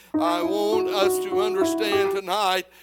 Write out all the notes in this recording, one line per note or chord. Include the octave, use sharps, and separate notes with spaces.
D#4
E4
F#4
F#4
F#4
E4
G4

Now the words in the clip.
I want us to understand tonight